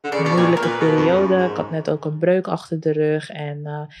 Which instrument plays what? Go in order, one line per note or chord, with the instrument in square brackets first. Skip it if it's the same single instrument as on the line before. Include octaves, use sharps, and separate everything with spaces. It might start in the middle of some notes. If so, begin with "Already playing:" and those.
[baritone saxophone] D3
[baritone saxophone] C#3 [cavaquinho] D5
[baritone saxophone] B2 [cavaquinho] D5
[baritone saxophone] A#2 [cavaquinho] C#5
[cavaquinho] A#4
[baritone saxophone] A#2 [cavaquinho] B4
[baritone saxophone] B2
F2
G2
F#2
G#2